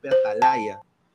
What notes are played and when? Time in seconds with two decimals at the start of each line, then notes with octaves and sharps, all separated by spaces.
0.11 C5
0.42 A5